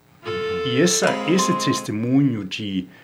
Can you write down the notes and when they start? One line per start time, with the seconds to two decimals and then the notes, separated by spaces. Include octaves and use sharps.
0.23 F4 A4
1.03 G#3 C4 F5 B5
1.39 C6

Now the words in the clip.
Uhum. E essa, esse testemunho de